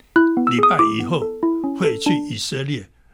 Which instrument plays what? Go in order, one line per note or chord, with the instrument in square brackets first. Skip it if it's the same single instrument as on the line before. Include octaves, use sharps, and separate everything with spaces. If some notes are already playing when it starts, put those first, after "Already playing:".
[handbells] E4 F#6
B3
E6
G#4 D#6
E4 D6
B3
A4
E4
C#4
A4
D4